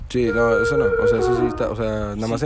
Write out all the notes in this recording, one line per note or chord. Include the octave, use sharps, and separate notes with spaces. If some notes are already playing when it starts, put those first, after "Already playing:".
A#4
A#4
F#4
F4
D#4